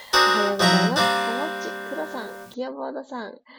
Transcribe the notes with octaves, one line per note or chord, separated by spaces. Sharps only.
C4 D4 F#4 G#4 A#4
F3 F#3 E4 E5 A#5
G3 A#3 C4 D4